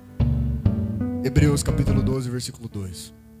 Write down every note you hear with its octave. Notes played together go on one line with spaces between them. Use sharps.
C#2 A#2
F#2 A2 G3
B3
E2 A2 E3
A#1 D#3
E1 G2 G3 G#3